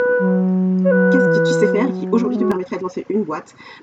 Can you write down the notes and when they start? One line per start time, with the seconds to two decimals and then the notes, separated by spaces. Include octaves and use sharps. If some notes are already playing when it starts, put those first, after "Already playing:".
Already playing: B4
0.19 F#3
0.85 C#5
0.91 F#3 B4
1.19 F#3
1.27 E3
1.63 F#3
2.25 B3
2.35 G#3 F#4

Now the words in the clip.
Qu'est-ce que tu sais faire qui aujourd'hui te permettrait de lancer une boîte,